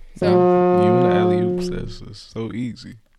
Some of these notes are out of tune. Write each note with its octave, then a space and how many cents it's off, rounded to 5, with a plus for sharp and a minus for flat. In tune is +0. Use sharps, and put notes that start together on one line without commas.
F3 +45